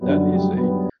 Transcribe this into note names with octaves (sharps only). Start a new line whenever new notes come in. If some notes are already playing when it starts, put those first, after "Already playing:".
Already playing: F#2 G3 B3
D3
G3
B3